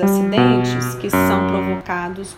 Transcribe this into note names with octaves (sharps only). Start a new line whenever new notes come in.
G3
B2
F#2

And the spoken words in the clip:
acidentes que são provocados